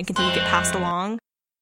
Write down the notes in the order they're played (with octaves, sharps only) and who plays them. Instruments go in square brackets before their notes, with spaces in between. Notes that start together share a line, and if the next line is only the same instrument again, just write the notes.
[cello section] F2 G#3 [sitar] A3 C4 [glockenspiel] C6 [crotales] F#6